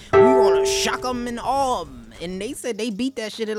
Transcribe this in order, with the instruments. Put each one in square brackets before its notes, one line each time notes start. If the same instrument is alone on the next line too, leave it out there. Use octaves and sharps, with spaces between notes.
[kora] G4 A4 E5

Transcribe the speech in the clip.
"We gonna shock them and awe them." and they said they beat that shit in